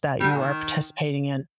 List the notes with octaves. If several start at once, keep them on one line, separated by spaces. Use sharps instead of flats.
G3
D3
A#2
D#3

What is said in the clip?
that you are participating in.